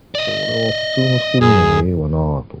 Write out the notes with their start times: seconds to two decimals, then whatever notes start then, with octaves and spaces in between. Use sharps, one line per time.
0.15 D5 D#5
1.41 F#2 G#4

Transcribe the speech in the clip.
これは普通のスクリーンの方がええわなぁと。